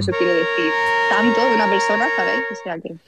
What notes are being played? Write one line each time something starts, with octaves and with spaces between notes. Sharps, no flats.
A#4 C#5 A#5